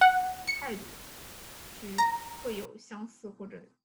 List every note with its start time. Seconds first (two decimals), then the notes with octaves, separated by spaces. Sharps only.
0.01 F#5
0.47 C#7
1.98 A#5